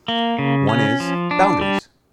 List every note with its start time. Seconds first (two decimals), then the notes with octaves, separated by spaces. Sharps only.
0.08 A#3
0.39 C#3
0.69 C#4
1.00 F3
1.31 D4
1.61 G3